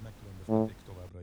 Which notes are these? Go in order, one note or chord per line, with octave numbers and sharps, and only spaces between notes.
A2